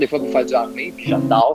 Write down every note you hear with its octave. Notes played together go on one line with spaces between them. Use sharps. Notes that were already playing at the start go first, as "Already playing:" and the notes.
A3 C4 F#4 A4 C#5
C#3 E3 C4